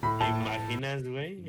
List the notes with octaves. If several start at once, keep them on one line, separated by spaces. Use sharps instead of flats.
A2 B5
A2 A5